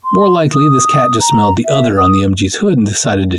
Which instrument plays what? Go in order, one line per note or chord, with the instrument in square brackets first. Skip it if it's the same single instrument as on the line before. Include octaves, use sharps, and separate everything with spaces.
[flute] C6
D#6
A#5
E5
D#6